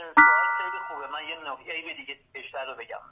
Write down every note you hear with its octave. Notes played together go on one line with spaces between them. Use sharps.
A#5 D6 F6 F#6 B6